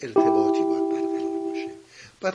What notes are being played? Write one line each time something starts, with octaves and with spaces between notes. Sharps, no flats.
E4 G4